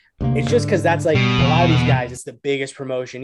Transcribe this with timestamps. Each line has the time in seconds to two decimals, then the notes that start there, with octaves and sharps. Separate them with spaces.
0.21 D2 C3 A#3
0.49 G#2 D3
1.15 B2 G3
1.38 E2 C#3 E3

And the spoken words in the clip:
it's just because that's like a lot of these guys, it's the biggest promotion.